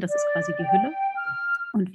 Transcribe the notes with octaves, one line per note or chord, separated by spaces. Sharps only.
D5
G5
F6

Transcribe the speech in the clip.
das ist quasi die Hülle. Und